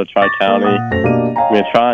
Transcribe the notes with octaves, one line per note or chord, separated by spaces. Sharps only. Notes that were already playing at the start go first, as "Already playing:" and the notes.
C#6 D6 A6 A#6
A#3 A#4
A#2 F#5 D#6
F#2 A3 C5 A#6 F7
B2 A#3 D4 G4 D#5 D#7
C#5 D#5 F5 G5 G#5 A#5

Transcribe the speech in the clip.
of Tri County. I'm gonna try